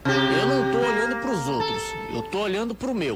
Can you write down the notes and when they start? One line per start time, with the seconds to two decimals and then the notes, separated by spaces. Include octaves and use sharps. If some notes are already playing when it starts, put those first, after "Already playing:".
0.05 C3 G4
0.82 A#3
1.60 A4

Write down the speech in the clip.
Eu não tô olhando para os outros, eu tô olhando para o meu.